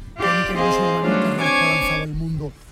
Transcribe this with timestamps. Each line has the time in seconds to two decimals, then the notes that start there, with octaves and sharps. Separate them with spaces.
0.17 F4 G4 D5
0.55 C4 G#4 C5 D#5 F5
1.01 F#3 G3 A3 C#4 D4 F4
1.40 C4 D4 C#5 G#5 D6 G#6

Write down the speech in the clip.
que mi queridísimo Manuel Carrasco ha lanzado al mundo.